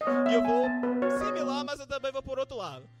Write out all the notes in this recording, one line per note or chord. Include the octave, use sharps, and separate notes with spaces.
D#5
B3 C#5
B3 E5
B3 G#5
B3 A5
B3 B4
F#4 C#5
C#5
F#4 D#5
B3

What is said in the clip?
E eu vou similar, mas eu também vou por outro lado.